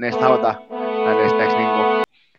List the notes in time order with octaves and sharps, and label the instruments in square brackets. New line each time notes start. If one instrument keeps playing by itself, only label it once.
[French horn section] A3 B3
A3 B3